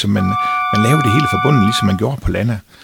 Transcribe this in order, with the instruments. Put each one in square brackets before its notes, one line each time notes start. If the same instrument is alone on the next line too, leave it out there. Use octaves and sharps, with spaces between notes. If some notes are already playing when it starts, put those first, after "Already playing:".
[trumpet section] F#5 D6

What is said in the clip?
så man, man lavede det hele forbundet, ligesom man gjorde på landet.